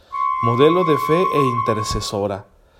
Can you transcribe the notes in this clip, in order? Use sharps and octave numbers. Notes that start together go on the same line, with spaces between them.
C6 C#6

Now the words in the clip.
modelo de fe e intercesora.